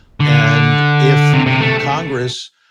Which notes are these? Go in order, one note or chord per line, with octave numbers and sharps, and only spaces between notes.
D3
C3
C3
A3